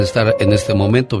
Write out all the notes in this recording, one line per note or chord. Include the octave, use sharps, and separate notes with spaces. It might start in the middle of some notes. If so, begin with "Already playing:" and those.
Already playing: C5
C#5
C5
C#5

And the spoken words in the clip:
estar en este momento